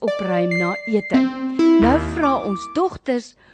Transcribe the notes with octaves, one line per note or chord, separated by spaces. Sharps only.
D5
C7
C4
E4
D#2
D6